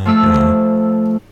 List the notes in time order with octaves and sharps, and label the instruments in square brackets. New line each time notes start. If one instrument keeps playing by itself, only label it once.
[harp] F3 A3 E6